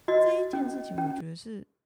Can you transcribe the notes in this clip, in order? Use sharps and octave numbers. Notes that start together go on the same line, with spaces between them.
F#4 D#5
C#4
C#4